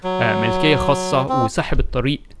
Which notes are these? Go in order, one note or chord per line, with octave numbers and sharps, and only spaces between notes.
F#3
C4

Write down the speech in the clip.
آه، ملكية خاصة وصاحب الطريق